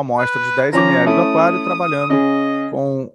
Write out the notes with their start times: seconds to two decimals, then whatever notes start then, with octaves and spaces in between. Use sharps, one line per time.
0.18 B4
0.73 F3 C#4 A#5 D6
1.06 A3 C#4 E4 D#6
2.10 C#3 C#4 G#4 D#5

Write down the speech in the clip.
amostra de 10 ml do aquário, trabalhando com